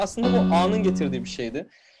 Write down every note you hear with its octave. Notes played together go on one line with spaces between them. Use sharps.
F#2 F#4 D5 F#5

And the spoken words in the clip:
Aslında o anın getirdiği bir şeydi.